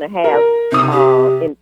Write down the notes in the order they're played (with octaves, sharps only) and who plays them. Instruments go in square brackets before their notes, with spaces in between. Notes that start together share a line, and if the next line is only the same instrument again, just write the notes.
[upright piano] A#4
[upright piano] C3 D#6 [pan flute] D#4
[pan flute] G4